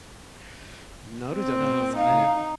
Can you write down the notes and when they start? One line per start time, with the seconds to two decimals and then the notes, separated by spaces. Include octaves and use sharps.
1.33 C4
1.97 D#4 F5